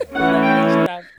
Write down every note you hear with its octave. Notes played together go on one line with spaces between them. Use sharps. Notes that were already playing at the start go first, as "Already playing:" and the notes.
E3 A3 C#4 F#5
G5